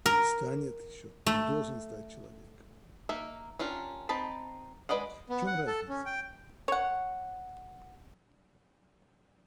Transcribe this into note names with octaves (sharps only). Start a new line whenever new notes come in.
A#4
A3
A#3 D#4 E5
C#4 D4 F4 G4 A#4
C4 D#4 A5 B5
G#3 B4 D5 D#5 F#5
B3
F#5
A4
C#4
G5
C#5 F#5